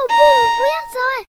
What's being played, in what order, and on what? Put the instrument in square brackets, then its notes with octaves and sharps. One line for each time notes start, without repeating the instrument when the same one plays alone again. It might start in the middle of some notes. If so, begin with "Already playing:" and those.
[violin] A#5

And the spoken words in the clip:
不，不要走哎！